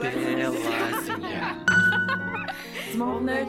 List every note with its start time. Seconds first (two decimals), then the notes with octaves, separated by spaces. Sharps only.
0.15 C4 D4 E4
1.68 G#2 F3 F#3 F#6